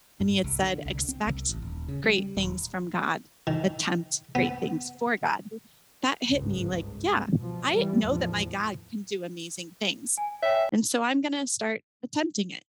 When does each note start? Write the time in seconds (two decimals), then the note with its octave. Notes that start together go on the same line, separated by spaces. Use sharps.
0.20 G2
0.44 C2
0.62 D3
0.85 C2
1.09 C4
1.27 C2
1.49 A1
1.62 D#1
1.88 C#3
2.04 G3
2.37 D#1
3.47 D#3
4.35 B3
6.28 G1 C#2 G#2
7.36 B2 F3
7.72 E3 G3
8.02 E2 A2 F3
10.18 G#5
10.42 C#5 E5 G5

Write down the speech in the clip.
and he had said, expect great things from God, attempt great things for God. Mm. That hit me like, yeah, I know that my God can do amazing things. And so I'm going to start attempting it.